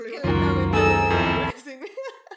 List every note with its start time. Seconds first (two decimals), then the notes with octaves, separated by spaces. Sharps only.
0.24 C#2 F#2 D#3 A#3 F4 F#4
0.73 B3 D#4 G#4 A4 E6
1.10 F2 E4